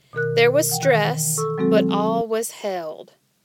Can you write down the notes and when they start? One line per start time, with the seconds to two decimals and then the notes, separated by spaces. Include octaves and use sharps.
0.13 B2 D#3 A#4 F#6
0.70 E3 F#5 G5
0.83 D#3
1.37 A4 C#6 E6
1.58 F#3 G#3 C4 F#4 A4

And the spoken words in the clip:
There was stress, but all was held.